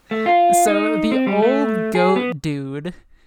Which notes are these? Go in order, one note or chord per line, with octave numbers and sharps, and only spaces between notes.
A3
F4
D#4
C4
G3
A3
G#4
B3